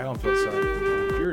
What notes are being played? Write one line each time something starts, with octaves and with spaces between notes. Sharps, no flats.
G4
G4
G4